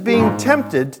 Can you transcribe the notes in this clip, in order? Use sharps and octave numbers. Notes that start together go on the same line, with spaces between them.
G3
G2
A#2
G#2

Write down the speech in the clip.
being tempted